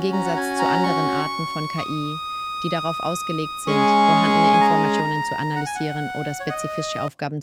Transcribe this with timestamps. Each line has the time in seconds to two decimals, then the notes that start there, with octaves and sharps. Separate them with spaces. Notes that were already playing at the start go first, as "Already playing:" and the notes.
Already playing: C#4 F#4
0.13 A#5
0.25 F#5
0.37 G#5
0.59 A#5
0.84 C#6
1.78 D#6
3.66 G#3 C#4 G#4 C#6
4.53 G#5
4.61 A#5
5.56 F#5
5.66 G#5
5.75 F#5
6.40 C#5
6.50 D#5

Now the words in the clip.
Gegensatz zu anderen Arten von KI, die darauf ausgelegt sind, vorhandene Informationen zu analysieren oder spezifische Aufgaben